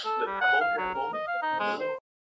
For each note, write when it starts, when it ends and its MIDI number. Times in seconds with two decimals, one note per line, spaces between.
0.05 0.22 69
0.27 0.40 55
0.41 0.57 78
0.61 0.73 77
0.78 0.92 54
0.94 1.13 70
1.13 1.24 75
1.27 1.41 77
1.42 1.59 63
1.60 1.73 56
1.80 1.94 72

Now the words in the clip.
định hai bốn trên hai bốn, đúng không?